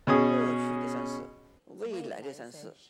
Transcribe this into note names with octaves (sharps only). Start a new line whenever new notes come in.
B2 C#4 G#4 D#6